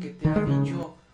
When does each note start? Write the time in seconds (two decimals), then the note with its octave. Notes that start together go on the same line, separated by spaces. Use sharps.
0.25 D#3
0.36 G#3
0.47 C#3